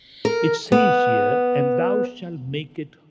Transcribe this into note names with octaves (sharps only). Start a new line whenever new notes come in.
A#4
B3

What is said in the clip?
It says here, and thou shalt make it